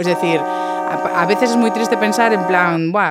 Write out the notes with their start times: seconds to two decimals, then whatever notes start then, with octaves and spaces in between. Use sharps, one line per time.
0.04 F#3 D#4 G4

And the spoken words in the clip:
Es decir, a, veces es muy triste pensar en plan,